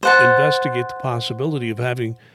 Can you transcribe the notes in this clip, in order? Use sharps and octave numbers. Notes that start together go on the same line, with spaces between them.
C5 F#5 A5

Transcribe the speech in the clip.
investigate the possibility of having